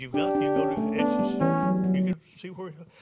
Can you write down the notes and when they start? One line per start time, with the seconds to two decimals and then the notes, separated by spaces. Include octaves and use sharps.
0.14 D4 G4
0.35 D4
0.56 C#4
0.77 A3
0.99 B3 D4
1.19 G3
1.41 E3 C#4
1.53 G3
1.63 F#3
1.84 F#3
1.94 F#3